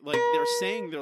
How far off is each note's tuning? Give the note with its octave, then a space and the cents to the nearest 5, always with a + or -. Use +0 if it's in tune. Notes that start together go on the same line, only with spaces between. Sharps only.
A#4 +45